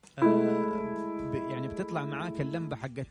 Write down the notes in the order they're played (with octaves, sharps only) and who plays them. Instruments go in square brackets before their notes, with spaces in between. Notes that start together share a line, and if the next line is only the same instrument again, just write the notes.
[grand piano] G#3 A3 E4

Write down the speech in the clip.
آه يعني بتطلع معاك اللمبة حقت